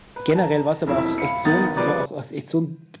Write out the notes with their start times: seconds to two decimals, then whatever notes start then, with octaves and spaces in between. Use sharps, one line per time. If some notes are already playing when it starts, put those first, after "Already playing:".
0.16 B4
0.35 A5 A#5
0.87 E1 F2 E4 E5
1.18 F5 B5 C#7
1.45 G1 D#3 B3 A#5 D#6 A6
1.77 F3 G3 G#3 B4 D5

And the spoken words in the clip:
generell war es aber auch echt so ein, es war auch echt so ein,